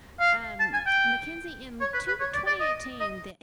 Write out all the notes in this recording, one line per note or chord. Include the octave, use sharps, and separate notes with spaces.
F5
A5
G#5
G5
C#5
B4
B4
C#5
D5
D5
D#5
D#5